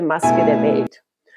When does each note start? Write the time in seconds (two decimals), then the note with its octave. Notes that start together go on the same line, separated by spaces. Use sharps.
0.22 B2 A3 E4 E5 G#5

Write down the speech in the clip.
Maske der Welt.